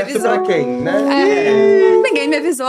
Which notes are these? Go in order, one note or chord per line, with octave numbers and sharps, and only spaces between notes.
F#4
B3
C#4
A3
A4
A#4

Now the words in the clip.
avisou. pra quem, né? É, ninguém me avisou,